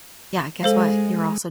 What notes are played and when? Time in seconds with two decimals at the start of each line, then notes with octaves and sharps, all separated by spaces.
0.63 G#3 A4 C5 F5